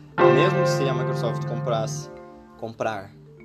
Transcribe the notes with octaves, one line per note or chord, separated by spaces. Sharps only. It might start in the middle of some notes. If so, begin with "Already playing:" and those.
E2 G#2 D3 F3 G4 C5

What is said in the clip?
mesmo se a Microsoft comprasse comprar